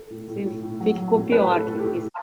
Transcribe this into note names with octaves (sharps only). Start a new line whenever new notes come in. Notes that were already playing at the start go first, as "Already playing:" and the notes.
Already playing: A4
A2
A2
A2
A2
F#3
F#3
A2
A3 B4
A3
A4
A2
G4
A2